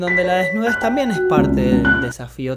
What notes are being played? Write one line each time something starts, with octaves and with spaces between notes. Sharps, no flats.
B6
C#5
F#6
G5
F#4
C#2
C#2
F#6